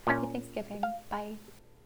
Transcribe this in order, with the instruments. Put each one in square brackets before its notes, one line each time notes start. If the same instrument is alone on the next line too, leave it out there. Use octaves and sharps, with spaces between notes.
[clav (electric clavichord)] A#2 C#4
F5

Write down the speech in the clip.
Happy Thanksgiving. Bye.